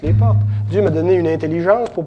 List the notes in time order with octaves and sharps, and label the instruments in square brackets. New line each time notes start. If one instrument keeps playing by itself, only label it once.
[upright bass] G#2 A#3